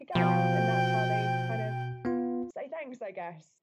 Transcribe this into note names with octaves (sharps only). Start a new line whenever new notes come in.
B2 F3 F#4 G5
B3 F4